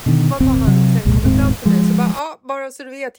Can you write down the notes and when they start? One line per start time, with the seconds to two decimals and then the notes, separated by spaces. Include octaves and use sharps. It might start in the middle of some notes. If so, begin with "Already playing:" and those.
0.06 B2 D3 D#3
0.40 D1 G1 C4
0.67 C3 F#3
1.05 F1 C2 A#2 G#3
1.23 D#1 G#2 C4
1.66 F3 G#3